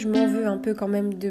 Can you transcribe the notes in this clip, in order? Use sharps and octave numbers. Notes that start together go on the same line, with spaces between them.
C4 E5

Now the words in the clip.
je m'en veux un peu quand même de